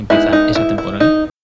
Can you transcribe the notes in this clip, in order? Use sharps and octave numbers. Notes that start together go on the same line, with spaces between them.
G#3 B3 D#4 E4
D#4
E4
E4
D#4